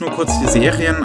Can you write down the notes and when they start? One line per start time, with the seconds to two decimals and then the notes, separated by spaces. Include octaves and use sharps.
0.07 D#3 C#4
0.28 C#2 A#3 E5 G#5 A5
0.45 F1 D#4 E4 B4 C#5 D5
0.65 A2
0.81 E2